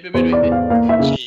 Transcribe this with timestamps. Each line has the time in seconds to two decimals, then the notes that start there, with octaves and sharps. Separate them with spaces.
0.14 E2 C5
0.33 D5
0.42 E2
0.52 F5
0.70 A#3 F5
0.89 E5
0.99 C#3